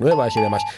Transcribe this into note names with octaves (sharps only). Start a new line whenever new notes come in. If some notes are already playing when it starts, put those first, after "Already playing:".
A5
G#5